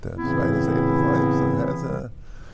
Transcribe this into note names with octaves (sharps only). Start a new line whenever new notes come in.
A2 C#3 E3 B3 C4 E4